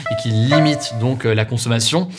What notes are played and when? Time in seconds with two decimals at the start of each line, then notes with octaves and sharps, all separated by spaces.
0.06 E5
0.51 D5 E5 F5 C6 C#6 F#6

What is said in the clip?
et qui limitent donc euh, la consommation.